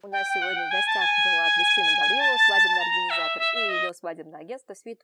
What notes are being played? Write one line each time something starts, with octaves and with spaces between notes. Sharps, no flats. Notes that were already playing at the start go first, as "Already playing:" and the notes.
G5
G5
F#5
G5
G#5
A5
G#5
A5
A#5
E5
E5
E5
D#5